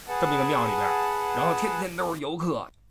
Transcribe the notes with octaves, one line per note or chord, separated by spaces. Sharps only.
G#4 B4 F#5 A5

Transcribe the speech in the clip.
这么一个庙里边，然后天天都是游客，